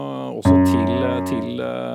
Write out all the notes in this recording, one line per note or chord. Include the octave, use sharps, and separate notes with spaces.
F#2